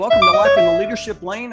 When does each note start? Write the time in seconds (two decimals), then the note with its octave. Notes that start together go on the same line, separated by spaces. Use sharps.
0.10 E5
0.22 D6
0.33 D#5
0.45 C#5
0.57 E5